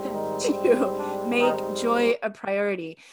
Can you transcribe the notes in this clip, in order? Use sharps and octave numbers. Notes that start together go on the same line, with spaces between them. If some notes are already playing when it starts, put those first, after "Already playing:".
Already playing: G#2 G3 C4
D#3 D#4
D4
D#3 D#4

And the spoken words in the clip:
to make joy a priority.